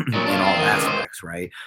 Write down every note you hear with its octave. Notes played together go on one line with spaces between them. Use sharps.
A#2 F#3
D4 F4
C4
D#3
C#2
C5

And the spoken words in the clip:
in all aspects, right?